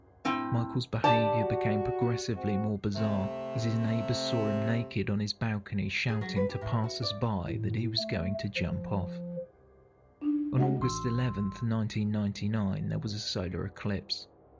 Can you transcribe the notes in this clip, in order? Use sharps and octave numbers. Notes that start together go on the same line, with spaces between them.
A2 C4 G5
G2 D3 G4 D5 A5
F#4
G#3 C4 F#4
C3 A3
G#4
F#3
B4
G4
A2
F#4
D5
A2
A3
F3
D4 D#4
G#3 A3 C#4 F#4 D#5 F#5
A1 C6 E6